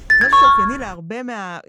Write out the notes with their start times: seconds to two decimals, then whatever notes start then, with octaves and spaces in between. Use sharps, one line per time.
0.10 A6
0.21 G#6
0.33 C#6
0.44 F6